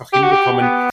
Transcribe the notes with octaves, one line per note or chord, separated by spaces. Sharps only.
G4
F#4
G4
B3